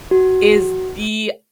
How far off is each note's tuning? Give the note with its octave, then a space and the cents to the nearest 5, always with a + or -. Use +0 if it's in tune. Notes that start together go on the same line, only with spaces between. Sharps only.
F#4 +15